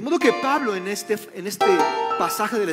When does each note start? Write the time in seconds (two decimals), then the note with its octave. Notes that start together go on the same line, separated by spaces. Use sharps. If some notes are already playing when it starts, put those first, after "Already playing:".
0.21 F4 D5
1.61 G4 A#4 E5 G5
1.79 A#4 A5
2.10 E6